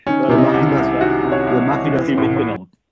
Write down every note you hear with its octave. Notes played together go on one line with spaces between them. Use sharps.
D#3 C#4
C3 E4
D#4
C2
E4
C2
D#3 F#4
C3
C#5
C2
C2
E3
A2